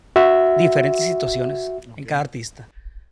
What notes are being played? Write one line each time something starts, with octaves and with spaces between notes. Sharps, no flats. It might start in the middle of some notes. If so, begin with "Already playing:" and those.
F#4 E5